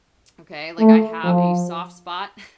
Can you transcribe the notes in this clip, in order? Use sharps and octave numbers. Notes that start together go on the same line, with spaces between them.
A3
F3